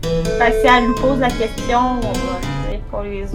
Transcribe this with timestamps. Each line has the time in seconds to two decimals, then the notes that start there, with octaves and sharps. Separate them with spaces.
0.03 E3
0.25 A3
0.68 C5
0.97 D#2
1.29 C#4
1.58 C4
2.02 B2
2.14 C4
2.43 C#3